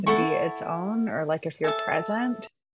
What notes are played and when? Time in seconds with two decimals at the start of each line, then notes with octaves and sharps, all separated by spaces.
0.06 E4 A4 F#5 C#6
1.64 A4 E5 A5